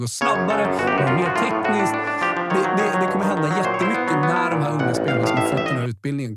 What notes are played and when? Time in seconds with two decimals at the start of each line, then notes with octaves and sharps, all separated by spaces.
0.21 C#3 C#5
0.36 F#2
0.50 C#3 A4
0.65 F#2
0.79 G1 F#4
0.87 G4
0.92 F#2
0.98 F#4
1.07 F#2 F4
1.22 F3 F#4
1.36 A2 F4
1.51 A2
1.64 A2 F#4
1.79 D4
1.94 D4
2.07 D4
2.21 F3 G4
2.37 F3
2.50 D#3 C#5
2.65 F#3
2.79 D#3 C#5
2.94 F#3
3.08 G2
3.23 D#3
3.37 D#3
3.51 F#3
3.65 A#2 C5
3.74 C#5
3.80 E4 C5
3.94 B3
4.08 F#3
4.23 B3
4.36 E4
4.52 A#2
4.66 A#2
4.79 A1 F#5
4.95 A1
5.08 A1 F5
5.23 A2 F5
5.37 A1 E5
5.52 A1
5.57 E5
5.66 D#5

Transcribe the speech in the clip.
gå snabbare, vara mer tekniskt. Det, det, det, kommer hända jättemycket när de här unga spelarna som har fått den här utbildningen